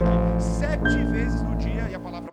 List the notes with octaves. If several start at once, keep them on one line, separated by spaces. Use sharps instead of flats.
A1 F3
A#1 G6